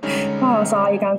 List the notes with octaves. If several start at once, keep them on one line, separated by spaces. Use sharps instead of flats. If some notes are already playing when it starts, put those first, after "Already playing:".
D3 G3 G#3 C#4 D#4 C#5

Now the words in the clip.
paasaa ikään